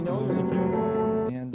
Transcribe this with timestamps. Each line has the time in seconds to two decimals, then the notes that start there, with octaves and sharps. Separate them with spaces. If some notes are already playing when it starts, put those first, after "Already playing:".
Already playing: F#3
0.08 C3
0.30 F#3
0.52 F#3
0.73 A3
0.94 A3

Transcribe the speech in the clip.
know you're the King of all, and.